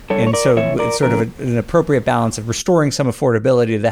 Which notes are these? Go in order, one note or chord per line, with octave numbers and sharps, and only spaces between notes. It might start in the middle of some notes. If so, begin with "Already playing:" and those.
G2 D3 A4 C#5
C#5
A#4 D5
F2 E3 C#5 E5
A#4 D5
F2 C#3 A#4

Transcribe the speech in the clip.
And so it's sort of a, an appropriate balance of restoring some affordability to the